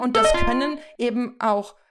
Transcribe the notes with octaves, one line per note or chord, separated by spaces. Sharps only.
A4
D#5
F4